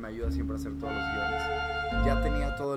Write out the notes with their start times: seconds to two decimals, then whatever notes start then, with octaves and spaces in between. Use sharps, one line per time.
0.22 D2 C#4
0.83 A4 F5 F#5
1.91 G#1 A#3 C5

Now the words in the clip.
me ayuda siempre a hacer todos los guiones, ya tenía todo